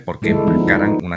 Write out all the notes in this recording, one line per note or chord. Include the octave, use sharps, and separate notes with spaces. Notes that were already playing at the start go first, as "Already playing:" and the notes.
G3 G#3 E4 A4
F3 B3 D#4
D#4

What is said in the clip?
porque enmascaran una